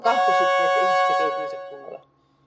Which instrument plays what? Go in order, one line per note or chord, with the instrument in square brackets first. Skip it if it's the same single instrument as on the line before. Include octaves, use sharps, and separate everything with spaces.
[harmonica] C#5 F#5